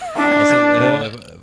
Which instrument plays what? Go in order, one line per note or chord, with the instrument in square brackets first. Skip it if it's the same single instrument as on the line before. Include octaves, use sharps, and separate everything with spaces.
[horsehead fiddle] D4